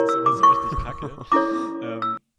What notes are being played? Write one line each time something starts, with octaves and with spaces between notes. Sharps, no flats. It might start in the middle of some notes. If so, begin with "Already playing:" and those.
Already playing: E4 G4 A#4 C#5
E6
D6
C#6
C#4 E4 A4 C#5 D6
E6